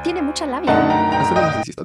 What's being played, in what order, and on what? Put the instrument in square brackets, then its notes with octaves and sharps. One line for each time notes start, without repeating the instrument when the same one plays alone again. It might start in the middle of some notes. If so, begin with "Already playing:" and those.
Already playing: [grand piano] D2
F#2 D3 A3 D#4 F#5 A5
G5 A#5
G5 A#5
D#5 G5